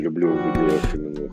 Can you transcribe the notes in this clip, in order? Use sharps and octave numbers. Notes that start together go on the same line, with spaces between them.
F3 G3 F#4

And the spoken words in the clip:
люблю в идеях именно